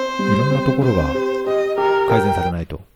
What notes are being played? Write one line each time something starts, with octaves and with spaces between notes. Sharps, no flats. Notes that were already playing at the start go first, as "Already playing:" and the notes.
Already playing: C4 C5
G3
C4
C4 C5
G4
G4 D#5
G4 A#4
A#4 G5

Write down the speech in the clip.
いろんなところが改善されないと、